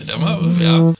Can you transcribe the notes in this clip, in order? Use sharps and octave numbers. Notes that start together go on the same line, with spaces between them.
E3
E3
F3
E3